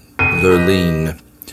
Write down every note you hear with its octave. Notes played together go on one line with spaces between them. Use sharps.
F1 A4 D#7
G4 B4 D#5